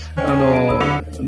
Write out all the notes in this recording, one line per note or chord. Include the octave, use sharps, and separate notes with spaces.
C#4 C5 G5 G#5
D4 G#4
F#3 F5 D7
B5 D#6 E6
D3 E4 F7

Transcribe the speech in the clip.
あの、